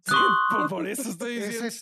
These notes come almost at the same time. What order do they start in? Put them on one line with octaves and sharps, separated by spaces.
F#6 D#6 C#6 C6